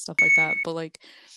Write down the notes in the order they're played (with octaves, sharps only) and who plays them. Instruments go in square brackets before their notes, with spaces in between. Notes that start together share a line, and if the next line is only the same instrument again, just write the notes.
[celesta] C#7